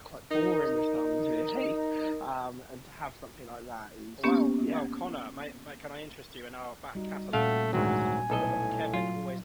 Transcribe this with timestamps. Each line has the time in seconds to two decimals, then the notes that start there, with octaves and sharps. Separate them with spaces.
0.31 D#4 A#4
4.24 A#3 B3 C#4 G4
6.95 G3 D#4 F#4
7.33 A#2 A3 C#4 F5 F#5
7.73 G#1 D2 G#2 F#3 G#5
8.30 B1 A2 A4 D#5
8.94 F#3 F4